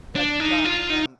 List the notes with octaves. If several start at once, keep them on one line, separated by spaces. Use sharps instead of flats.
D4
D#4
F4
D#4